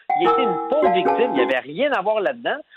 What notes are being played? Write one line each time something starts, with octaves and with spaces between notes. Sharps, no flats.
F#5 G5
E4 A#4 G#5 D6 E6
F#4 D5 F5 A5
C#4 G#4 B4 G#5 A5
C#4 E4 F#4